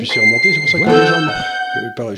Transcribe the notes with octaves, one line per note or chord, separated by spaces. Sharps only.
C7
F3 A4 F#5 E6 G6
D#5 F#5 G6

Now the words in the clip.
puis c'est remonté. C'est pour ça que Voilà. quand les gens, euh, pareil,